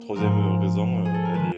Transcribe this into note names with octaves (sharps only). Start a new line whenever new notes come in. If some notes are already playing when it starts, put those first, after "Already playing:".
Already playing: A#3
G#2 F3 G#3 C4 A#4
G#4
A4
A#4
D#3 G#3 B4